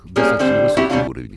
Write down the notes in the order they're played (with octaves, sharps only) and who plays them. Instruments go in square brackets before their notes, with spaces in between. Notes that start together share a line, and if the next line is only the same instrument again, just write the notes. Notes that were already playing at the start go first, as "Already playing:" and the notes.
[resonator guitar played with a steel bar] F3 G3 A#3 C#4 G#4
D3 G3 C4 C5
B3 C4 E4 F#4 G4
B2 F#3 G3 C4 D4 F4